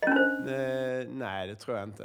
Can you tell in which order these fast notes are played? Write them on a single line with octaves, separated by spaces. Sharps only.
D#5 C#4 D4 C5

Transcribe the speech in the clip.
Eh, nej, det tror jag inte.